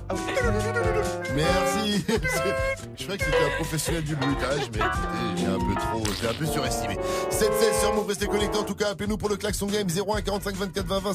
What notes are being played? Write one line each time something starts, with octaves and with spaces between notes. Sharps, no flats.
E4 F#4
G#2 D#5
F3
D#3 F#3 C#4 G4
E5
B4 D#5 A5 B5
G3 F4 A#4
E4 C#5 F#5 D6
F3 G5
F#3 B3 F4
A#5
E4 F4 G#4
A2 D3 A#3
F2 A2 D3 G3 F#4 C#5
A3 G#4 C5
G2 D3 G#3 E4 F#4